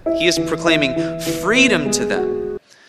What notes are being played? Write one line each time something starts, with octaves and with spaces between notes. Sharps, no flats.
E4
E3
E4
E3
E3
B3
G#3
F#4